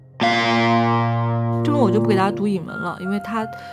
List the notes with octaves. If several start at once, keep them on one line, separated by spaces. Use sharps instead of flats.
A#2 F5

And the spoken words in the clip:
这本我就不给大家读引文了，因为它